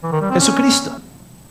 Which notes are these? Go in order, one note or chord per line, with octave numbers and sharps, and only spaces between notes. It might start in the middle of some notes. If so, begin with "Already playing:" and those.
E3
D#3
G3
C4
C#4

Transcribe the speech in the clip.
Jesucristo.